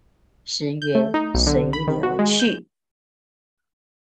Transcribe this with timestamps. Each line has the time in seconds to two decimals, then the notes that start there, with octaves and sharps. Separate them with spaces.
0.82 G6
0.95 A3
1.14 D#4
1.34 B1
1.46 D3
1.73 B5
1.87 D#3
2.03 F#4
2.19 G#3
2.40 G6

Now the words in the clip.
诗曰：随流去。